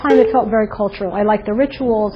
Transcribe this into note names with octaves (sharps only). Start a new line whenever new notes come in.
A4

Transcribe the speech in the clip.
time it felt very cultural. I liked the rituals.